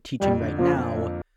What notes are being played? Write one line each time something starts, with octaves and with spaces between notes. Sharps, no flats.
F2 G3
D3
F3 A#3
F3
F2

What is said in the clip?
teaching right now